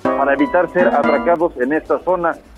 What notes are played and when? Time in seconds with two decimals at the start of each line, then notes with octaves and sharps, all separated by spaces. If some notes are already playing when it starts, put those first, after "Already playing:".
0.05 C4 E4 G4 C#5 D#5
0.39 B5
0.79 A#3 B3 G#5 A#5
1.04 A#3 E4 D5 F5 B5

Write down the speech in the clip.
para evitar ser atracados en esta zona